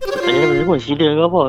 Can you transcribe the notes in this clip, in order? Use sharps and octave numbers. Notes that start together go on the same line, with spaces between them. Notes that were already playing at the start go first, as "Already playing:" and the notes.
C5
G4
C#5
C5
F4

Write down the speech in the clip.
Dia tanya dia pasal apa, accident ke apa?